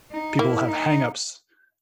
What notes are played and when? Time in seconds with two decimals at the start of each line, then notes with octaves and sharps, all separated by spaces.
0.11 D#4
0.39 A#3 E4
0.67 D#4